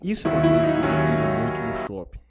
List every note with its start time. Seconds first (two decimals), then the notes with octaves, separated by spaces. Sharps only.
0.25 D#2 D#3 F#3 E4
0.44 E4
0.63 D#4
0.83 D#2 D#3 F#3 C#4